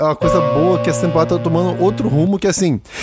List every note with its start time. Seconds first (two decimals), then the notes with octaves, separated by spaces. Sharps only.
0.22 A#2 C5 D5 C#6